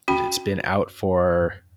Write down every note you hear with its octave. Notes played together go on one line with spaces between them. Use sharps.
C#4 F#4 G5 B5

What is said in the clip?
And it's been out for